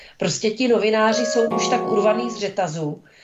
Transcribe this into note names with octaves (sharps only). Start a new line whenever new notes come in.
C#5 D#5
F3 G#3 A#3 F#4 C#6